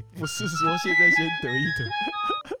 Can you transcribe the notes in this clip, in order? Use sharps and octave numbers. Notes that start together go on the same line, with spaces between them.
F6
E6
G#5
B6
G#5
A#6
G#6
G#5
D#6